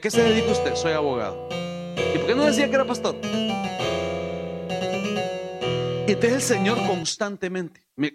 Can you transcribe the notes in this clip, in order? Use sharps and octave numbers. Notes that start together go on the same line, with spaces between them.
F2 D3 A#3
A3
A#3
B3
F3
F#2 C#3 E3
A3
G#3
A3
G3
F#3
F2 C#3 E3 F3
F#3
F#3
G3
G#3
F#3
E2 B2
G3
F3
G3
F#3